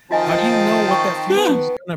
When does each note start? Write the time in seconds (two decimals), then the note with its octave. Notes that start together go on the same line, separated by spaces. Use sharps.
0.11 D#3 F3 C4 F4 D#5 G#5 A5
0.89 G5 C#6
1.36 B3